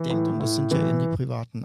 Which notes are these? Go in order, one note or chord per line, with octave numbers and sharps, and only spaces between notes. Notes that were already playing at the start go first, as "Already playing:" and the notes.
Already playing: E3
A2
A2
E3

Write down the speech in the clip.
denkt, und das sind ja eben die privaten